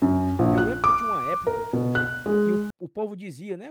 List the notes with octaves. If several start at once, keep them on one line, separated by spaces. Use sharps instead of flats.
F#2
A#1
F#6
D6
A#4
B2
F#6
G#3